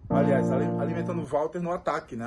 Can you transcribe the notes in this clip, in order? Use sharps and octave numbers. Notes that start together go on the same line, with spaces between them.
A#2 F3 A#3 D4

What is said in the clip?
Aliás, alimentando Walter no ataque, né?